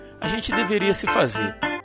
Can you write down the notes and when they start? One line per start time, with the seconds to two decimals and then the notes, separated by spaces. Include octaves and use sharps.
0.24 A3
0.52 D4 F4 A4 C5
0.80 A3
1.07 D4 F4 A4 C5
1.35 A3
1.63 D4 F4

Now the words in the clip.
a gente deveria se fazer.